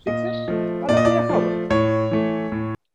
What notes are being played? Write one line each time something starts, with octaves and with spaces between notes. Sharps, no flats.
A#2 D#5
F3 A3
A#2 D5
D#5
D5
F3 A3
A2 C#5
E3 A3
A2